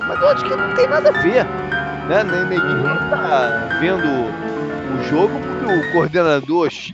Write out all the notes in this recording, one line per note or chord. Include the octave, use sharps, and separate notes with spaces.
E2 F6
F#1 D#6
B2 E6
G3 E6
E2 F6
F#1
B2
G3
C#3 A6
D2
F#3
D2
C#3 G6
D2
F#3
D2
D#3 F#6
F#2
F#3 F6
A3
D#3 F6
F#2
F#3
A3
C#3 F#6
F2
E3 G6
A3
C#3 G6
F2
E3
A3
D3
F2
F#3
B3
D3
F2
F#3
B3
D3 A6
A#6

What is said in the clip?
Mas eu acho que não tem nada a ver. Né? Neguinho uhum. não tá vendo o jogo porque o coordenador